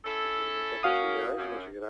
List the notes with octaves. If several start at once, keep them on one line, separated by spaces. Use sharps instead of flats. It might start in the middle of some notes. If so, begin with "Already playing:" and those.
C#4 E4 A4
A#3 C#4 F#4 F5 D#6
F#2